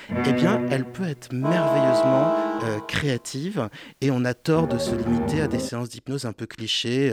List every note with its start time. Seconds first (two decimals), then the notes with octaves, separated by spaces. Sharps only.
0.13 B2
1.43 D#3 G#3 A3 E4
4.55 D#2
4.69 C#5
4.87 C#2
5.06 D#2
5.22 G#1
5.38 E3
5.53 C4